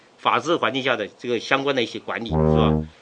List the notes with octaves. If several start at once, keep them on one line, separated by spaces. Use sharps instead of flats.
D#2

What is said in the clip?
法治环境下的这个相关的一些管理，是吧？